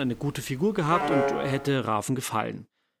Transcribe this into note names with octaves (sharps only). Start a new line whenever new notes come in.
G3
D3
C#3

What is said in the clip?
eine gute Figur gehabt und hätte Raven gefallen.